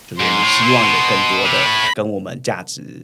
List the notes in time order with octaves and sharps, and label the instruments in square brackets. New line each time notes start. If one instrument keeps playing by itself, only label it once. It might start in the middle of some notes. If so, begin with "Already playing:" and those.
[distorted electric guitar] G#2 [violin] C6
[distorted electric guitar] A2
A#2
B2
[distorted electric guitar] C3 [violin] B5
[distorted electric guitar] A2